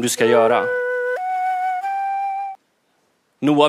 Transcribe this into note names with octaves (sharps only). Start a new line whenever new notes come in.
B4
A4
B4
F#5
G5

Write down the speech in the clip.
du ska göra. Noa